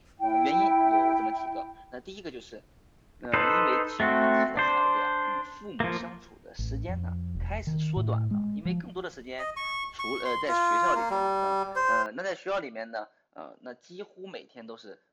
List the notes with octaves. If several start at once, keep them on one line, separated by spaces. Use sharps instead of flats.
E4 G5
D#4 A4 B4 C5
A3 C4 F#4
D4 C5
F3 A#3
A1
F2
E1
D#3
A2
G#3
F3
D#5
C#6
C#6
C6
F4
A#3
G3
C5